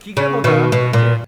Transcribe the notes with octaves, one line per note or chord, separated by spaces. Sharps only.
C#3
B2 D#3
B2
A#2